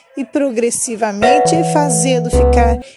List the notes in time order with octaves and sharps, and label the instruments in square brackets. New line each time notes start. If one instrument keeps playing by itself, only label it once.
[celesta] B4 E5 F#5 [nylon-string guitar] C#5
[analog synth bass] E3
[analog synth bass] C#2 [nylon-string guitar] B3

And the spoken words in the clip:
e progressivamente fazê-lo ficar